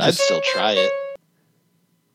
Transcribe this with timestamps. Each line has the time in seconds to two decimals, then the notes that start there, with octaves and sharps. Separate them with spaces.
0.19 C#5
0.47 C5
0.76 C#5